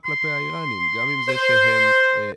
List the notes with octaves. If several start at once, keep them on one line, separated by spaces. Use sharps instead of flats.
C6
C5